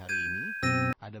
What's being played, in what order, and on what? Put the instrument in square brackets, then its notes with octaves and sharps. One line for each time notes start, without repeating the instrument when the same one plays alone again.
[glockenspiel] G6 G#6 D#7
[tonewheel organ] F#2 B2 C4 [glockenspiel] E6 A#6 D#7